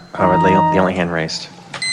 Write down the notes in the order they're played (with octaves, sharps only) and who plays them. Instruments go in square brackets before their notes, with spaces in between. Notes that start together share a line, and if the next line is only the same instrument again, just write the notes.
[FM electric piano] F2 E3 [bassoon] D#4 [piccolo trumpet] A#5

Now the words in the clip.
or the the only hand raised.